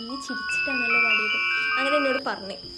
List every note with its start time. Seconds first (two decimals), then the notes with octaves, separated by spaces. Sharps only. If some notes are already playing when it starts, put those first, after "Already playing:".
Already playing: E6 F#7
0.09 C#6
0.29 F#6
0.49 C#6 E7
0.70 C#6 D#7
0.90 E6 D7
1.03 E7
1.10 C#6 F7
1.30 E6 F#7
1.51 G6
1.71 D#6
1.92 D#6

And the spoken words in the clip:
നീ ചിരിച്ചിട്ടാണല്ലോ പാടിയത്. അങ്ങനെ എന്നോട് പറഞ്ഞു.